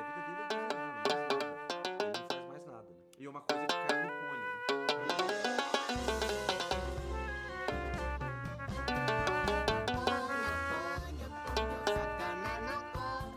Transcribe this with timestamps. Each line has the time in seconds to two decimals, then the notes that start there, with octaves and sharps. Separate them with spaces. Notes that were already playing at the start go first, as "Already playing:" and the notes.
Already playing: D4
0.50 A3
0.70 D3
1.05 C#3
1.10 D3
1.30 C#3
1.40 D3
1.70 F3
1.85 F#3
2.00 G#3
2.14 F3
2.30 F3
3.49 D3 A4
3.69 F3 A4
3.89 D3 G#4
4.04 A4
4.09 B4
4.69 C#3
4.89 D3
5.09 F3
5.19 F#3 F#4
5.28 G#3 G#4
5.44 B3
5.58 C#4 B4
5.74 C#4
5.89 B3 B4
6.08 A3
6.22 A3
6.29 G#3
6.49 F#3
6.60 F3
6.71 F#3
7.09 A4
7.28 G#4
7.49 F#4
7.68 D3 F4
7.98 D4
8.20 D4
8.28 C#4
8.57 C#4
8.75 C#4
8.87 B3 D4
9.08 A3
9.27 F#3
9.48 G#3
9.68 A3
9.88 B3
10.07 B3 C#4
10.27 C#4
11.26 D4
11.57 A3
11.87 G#3